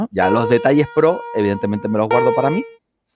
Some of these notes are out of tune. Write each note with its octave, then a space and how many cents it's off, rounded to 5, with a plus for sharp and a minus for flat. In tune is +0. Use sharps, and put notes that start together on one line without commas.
A#4 +20
A#4 -30